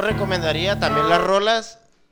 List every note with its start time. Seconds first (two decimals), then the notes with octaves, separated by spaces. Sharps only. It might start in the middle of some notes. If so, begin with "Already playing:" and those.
0.11 D2 A2
0.83 A3 E5